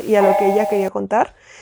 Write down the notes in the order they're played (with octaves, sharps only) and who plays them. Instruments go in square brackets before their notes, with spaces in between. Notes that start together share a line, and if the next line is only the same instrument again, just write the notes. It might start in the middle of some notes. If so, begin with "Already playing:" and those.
[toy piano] D5 D#5 G5 G#5 B5